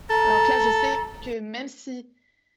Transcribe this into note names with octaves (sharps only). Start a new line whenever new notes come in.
A4 A#5